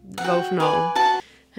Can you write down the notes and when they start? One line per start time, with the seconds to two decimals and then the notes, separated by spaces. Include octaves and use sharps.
0.18 F#5
0.24 F#4 G5
0.60 B4 D5 G#5
0.95 F#4 A5